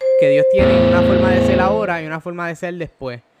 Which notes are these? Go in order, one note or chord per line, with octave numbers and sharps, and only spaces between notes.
C5
E2 A2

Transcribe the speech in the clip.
que Dios tiene una forma de ser ahora y una forma de ser después.